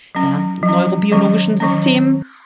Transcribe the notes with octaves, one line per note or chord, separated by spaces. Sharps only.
F#3 C#4
F#3
C#4
D#3 F#3 C#4
D#3 F#3 C#4